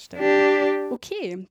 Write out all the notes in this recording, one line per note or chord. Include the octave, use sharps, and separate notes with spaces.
D4 G4